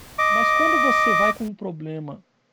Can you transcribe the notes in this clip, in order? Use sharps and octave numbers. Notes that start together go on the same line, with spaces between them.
D#5 D6